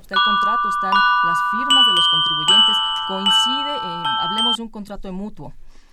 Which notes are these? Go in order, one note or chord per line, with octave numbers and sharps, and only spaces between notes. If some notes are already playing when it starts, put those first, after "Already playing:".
B5 D6 F#6
B5 D6 F#6
B5 D6 F#6 F#7
G7
A5 E6 G6 F#7
A5 E6 G6 F#7
A5 E6 G6 G7
G7